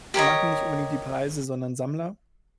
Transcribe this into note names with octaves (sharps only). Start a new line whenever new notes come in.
G4 A#4 C#5 D#5